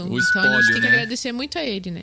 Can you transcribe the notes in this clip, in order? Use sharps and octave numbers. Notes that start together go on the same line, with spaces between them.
F#6
F#6
G#6
A6
A6